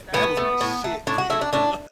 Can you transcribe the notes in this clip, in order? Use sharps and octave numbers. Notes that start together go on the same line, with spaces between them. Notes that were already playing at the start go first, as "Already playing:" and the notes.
A2 B3
A3
A2
A3
A2 D4
F#4
F#3 A3 E4
D4
A2 D4